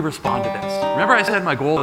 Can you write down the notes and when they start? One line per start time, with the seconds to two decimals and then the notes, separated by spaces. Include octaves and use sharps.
0.25 G3
0.44 G3
0.62 G3
0.82 D#4